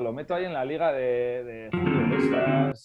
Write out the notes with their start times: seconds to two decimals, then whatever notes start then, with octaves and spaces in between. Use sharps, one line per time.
1.73 F#2 F3
1.86 D3 D#3 G3 C4 F4 A4
1.99 A#3
2.12 C4 C#4 F#4 G#4 A#4
2.32 F#4 D5 E5
2.46 D3 C4 D#4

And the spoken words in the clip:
Lo meto ahí en la liga de, de Julio Iglesias.